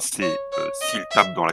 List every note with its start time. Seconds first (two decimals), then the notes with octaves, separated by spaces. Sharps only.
0.22 C#5
0.52 C#5
0.81 D#5
1.11 E5